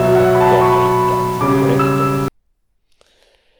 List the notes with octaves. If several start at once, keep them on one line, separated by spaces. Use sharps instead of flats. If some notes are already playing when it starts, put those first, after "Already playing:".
Already playing: B2 F#3 E5
F#5
B5
A5
C#6
B5
C#3 G3 D6
E6